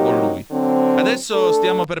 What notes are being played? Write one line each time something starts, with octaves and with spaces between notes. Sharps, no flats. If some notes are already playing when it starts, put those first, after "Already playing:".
Already playing: C3 F#3 A#3 D#4 G4
D3 F#3 C4
A3 D4 A4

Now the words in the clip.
con lui. Adesso stiamo per